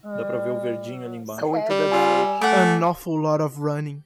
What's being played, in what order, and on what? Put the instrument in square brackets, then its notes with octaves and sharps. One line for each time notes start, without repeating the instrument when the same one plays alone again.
[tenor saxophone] G3
[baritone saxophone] F4 [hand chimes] G#5 E6
[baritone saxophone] A3 [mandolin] F#5 D6